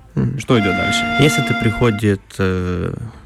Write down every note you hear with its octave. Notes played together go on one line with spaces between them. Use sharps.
A#3 F5